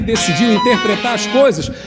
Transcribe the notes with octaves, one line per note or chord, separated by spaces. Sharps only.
F3
B5
F#4
G#3